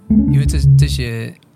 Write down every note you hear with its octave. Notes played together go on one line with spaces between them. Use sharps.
C#2 A3
C#4
C#3 D4
C#2
C#3
C#2